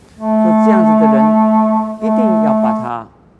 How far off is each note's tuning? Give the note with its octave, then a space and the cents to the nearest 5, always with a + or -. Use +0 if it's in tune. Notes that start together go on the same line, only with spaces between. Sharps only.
A3 -15
A3 -15